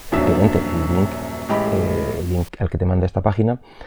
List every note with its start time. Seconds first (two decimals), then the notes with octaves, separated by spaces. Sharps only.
0.12 D#1 F#2 F3 F#3 D4 E5
1.49 A1 G#3 G4 D#5 B5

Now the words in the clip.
Efectivamente, eh, el link al que te manda esta página